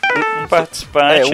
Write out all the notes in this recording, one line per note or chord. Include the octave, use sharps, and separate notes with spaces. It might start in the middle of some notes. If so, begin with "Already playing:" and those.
G5
B4
A#4
A4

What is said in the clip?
Um participante.